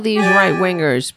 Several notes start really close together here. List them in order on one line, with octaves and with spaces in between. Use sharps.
G4 G#5 D5 G5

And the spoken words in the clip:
these right wingers